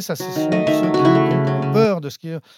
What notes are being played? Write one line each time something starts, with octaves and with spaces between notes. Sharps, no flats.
F#3
D#3
A3 D#5
D#3 E5
F#3
C#3 F#4
E4
A3
C#3
F#3
C#3